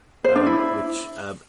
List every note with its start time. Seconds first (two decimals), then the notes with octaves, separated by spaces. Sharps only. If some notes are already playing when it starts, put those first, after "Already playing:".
0.24 C5
0.35 D4
0.47 E4